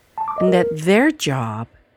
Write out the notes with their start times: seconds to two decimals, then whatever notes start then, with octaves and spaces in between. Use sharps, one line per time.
0.18 A5
0.28 D6
0.38 D#5
0.48 A#4